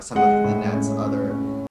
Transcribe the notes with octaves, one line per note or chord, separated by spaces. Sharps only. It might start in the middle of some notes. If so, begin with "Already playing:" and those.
G#3 F#5
A2
C#4
C#4
C#4